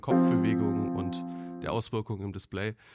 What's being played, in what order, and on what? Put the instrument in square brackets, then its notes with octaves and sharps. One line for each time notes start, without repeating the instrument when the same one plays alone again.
[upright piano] F3 C4 F4